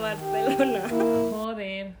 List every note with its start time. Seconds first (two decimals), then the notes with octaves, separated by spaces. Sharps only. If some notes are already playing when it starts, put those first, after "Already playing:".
0.21 G4
0.91 A#3 E4